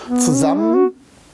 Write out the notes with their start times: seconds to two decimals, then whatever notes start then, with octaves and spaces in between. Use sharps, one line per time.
0.08 B3
0.34 C#4
0.59 E4
0.74 F#4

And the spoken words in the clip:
zusammen